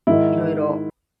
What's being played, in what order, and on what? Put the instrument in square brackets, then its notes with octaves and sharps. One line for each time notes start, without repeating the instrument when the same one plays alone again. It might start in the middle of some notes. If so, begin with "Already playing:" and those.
[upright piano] G#2 D#3 E4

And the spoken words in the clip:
いろいろ